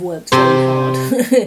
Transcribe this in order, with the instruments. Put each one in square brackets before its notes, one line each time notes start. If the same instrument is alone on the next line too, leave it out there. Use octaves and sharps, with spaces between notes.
[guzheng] C3 C5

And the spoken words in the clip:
worked very hard,